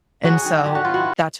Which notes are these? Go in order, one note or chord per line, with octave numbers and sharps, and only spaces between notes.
F#3 F#4 G#4
D#3
D#3 G4
F#4
B3 F4
E4 F#4